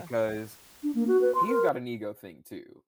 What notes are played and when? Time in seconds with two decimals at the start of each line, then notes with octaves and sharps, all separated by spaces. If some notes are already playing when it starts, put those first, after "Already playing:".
0.83 D4
0.95 A#3
1.08 F#4
1.21 B4
1.35 C6
1.48 A#4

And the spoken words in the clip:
because he's got an ego thing too.